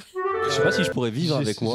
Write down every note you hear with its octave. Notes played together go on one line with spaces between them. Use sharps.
F#4
G4
F#2 F#4 A4
A4
C4 B4
A4 C5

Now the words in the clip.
Je sais Bah, pas si je pourrais vivre avec moi.